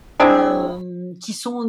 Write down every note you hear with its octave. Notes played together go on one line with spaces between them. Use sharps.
G#3 C4 D4 E4